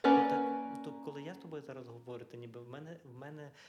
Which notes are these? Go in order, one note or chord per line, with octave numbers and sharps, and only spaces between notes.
A#3 C#4 B4 D5 F#5